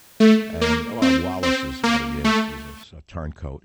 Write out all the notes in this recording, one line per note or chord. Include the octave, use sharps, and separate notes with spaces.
A3
A#3
C4
C4
A#3
A3